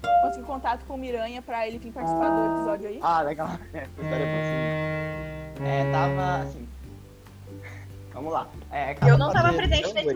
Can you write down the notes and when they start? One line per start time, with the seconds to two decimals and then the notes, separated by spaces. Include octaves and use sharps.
0.04 F5
2.00 E3
2.22 D#4
4.02 D#3
5.58 C#3
9.02 C#3
9.16 D4
9.33 A1 B2
9.51 D#4
9.64 C#2 G2